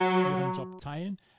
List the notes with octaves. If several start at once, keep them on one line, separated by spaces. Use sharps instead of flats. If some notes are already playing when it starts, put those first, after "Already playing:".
Already playing: F#3